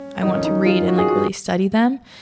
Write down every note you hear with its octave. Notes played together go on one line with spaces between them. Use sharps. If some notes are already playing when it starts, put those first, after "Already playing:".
Already playing: C#4
F2 D#3 D#4
C#4
D#4
F4
F#4
G#4
F#4